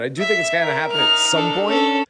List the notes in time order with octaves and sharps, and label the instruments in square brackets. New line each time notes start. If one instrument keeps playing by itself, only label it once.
[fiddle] E5
A#4
D#4 F6
D4 A4
C#4 A4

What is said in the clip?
I do think it's going to happen at some point.